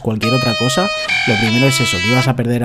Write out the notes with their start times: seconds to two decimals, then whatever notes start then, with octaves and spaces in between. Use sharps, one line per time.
0.24 D#5
1.09 F#5 G5
1.47 E4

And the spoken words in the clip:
cualquier otra cosa, lo primero es eso, que ibas a perder